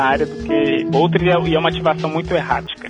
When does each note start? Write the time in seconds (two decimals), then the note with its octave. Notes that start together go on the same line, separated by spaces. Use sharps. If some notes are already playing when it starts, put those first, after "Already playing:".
Already playing: A#2 G#4
0.11 A#3
0.49 E4
0.89 E3
1.27 F#4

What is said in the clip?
área do que outra e é- é uma ativação muito errática.